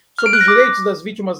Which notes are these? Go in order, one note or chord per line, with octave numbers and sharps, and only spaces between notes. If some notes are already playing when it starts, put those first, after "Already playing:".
F6
D7
F#6
A#6
D6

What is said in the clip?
sobre os direitos das vítimas